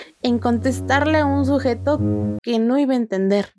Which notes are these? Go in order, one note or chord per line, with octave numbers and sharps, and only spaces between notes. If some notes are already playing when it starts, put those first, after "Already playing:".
F#2
G#2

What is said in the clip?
en contestarle a un sujeto que no iba a entender.